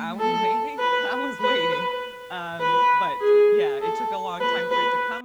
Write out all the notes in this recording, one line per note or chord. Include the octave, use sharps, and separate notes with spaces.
A4
B4
B4
B4
G#4
A4
B4
B4